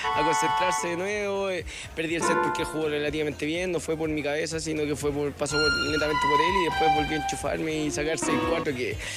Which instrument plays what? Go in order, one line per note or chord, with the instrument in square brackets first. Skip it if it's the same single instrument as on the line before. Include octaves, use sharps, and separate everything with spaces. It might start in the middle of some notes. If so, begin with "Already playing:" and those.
[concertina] A4 F#5 B5 C#6
[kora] A3 F4 B4
[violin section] F6
B5
G5
[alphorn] F4
[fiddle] B3 C#5 [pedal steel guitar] D#4 E4 F#4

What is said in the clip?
a concentrarse de nuevo. Perdí el set porque jugó relativamente bien, no fue por mi cabeza, sino que fue por, pasó por- netamente por él y después volví a enchufarme y sacar 6-4, que